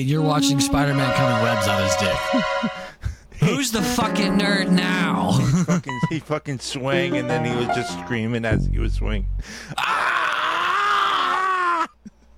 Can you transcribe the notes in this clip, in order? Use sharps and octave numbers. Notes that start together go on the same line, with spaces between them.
C#4
C#5 D#5 F#5 B5 C6 F6
B3
F3 F#3 G#3 C#4 D4
B5
F3
D4
D#3
D2
F5
F2
F#1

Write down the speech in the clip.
and you're watching Spider-Man coming webs out of his dick. Who's the fucking nerd now? fucking he fucking swang and then he was just screaming as he was swinging.